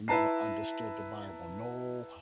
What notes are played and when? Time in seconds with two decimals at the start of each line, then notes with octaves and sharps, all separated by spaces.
0.08 E4 B4 A5 A#5 C7